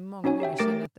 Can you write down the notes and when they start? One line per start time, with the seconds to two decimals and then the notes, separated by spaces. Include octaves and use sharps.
0.24 C#4 D#4 F#4 C#5 G#5
0.40 G4 C#5 E5 G5
0.59 A3 A#4 D6 A6 A#6 D7